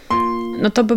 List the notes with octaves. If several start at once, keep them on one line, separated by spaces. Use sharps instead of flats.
A#3 F4 C6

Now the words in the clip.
no to by